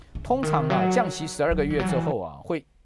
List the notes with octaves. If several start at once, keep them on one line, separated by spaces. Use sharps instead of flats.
C#3
D#3
F#3
F#3
E3
F#3
E3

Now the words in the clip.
通常啊降息十二个月之后啊，会